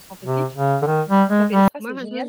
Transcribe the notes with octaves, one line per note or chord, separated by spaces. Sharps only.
C3
C#3
D3
D#3
G3
G#3
G3